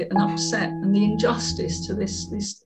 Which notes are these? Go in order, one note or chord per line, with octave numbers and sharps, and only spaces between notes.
E3 G#5
E3
E2
F1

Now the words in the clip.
it and upset, and the injustice to this this